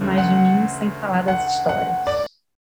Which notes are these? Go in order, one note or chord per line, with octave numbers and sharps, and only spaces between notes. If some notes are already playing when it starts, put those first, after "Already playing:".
Already playing: D2 C#3 E3 A3
F#5
F#5
F#5
D5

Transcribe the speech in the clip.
mais de mim sem falar das histórias.